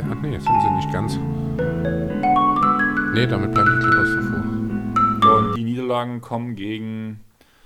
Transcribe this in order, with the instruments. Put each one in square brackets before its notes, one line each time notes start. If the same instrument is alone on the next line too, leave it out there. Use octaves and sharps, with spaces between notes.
[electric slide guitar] D3 G#3 C#4 F#4
[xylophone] A5
[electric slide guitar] D3 G#3 C#4 F#4 [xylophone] G#5
[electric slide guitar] E2 C#3 A3
[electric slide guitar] E2 C#3 E3 A3 [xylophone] B4
[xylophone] C#5
[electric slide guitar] D3 G#3 B3 F#4 B4
[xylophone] F#5
C#6
D6
[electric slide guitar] D3 G#3 B3 F#4 B4 [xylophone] E6
[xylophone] G#6
F#6
[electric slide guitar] B2 A3 E4
[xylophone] E6
[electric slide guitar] B2 A3 E4 [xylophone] F#6
[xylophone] E6
F#6
[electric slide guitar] A2 G#3 B3 F#4
A2 G#3 B3 F#4
[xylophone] E6
[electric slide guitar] G#2 F#3 C#4 G#4 B4 [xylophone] D6